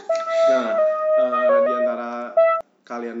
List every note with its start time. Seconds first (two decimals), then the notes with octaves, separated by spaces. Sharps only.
0.09 E5
0.26 E5
0.78 D#5
1.32 D#5
1.49 C#5
1.66 D#5
2.37 E5